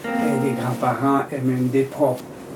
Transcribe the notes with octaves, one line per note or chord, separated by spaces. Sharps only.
A#3 C4